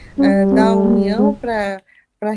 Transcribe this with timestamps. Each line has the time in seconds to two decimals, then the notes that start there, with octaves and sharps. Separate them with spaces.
0.19 G3 C#4
0.52 C4
0.85 A#3
1.18 G#3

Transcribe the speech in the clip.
é, da União, para